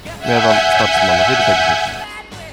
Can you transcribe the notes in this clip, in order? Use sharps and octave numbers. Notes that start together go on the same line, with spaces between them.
E5 F#5 G#5 G6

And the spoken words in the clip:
meðal starfsmanna fyrirtækisins.